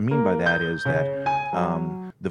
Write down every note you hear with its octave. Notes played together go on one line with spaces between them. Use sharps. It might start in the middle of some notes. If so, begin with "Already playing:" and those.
A#3
G6
C#3
G#5
F#3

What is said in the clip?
mean by that is that um, the